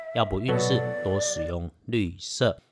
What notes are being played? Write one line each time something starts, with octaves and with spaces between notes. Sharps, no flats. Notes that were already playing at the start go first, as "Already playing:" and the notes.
Already playing: E5
B2 F#3 B3 F#4 A4 D5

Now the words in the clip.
要不运势多使用绿色。